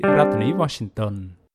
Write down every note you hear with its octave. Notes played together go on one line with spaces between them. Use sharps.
G3 C4 D4